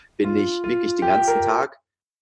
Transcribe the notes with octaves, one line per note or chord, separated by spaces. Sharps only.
F4
F4
G4
A#4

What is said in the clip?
bin ich wirklich den ganzen Tag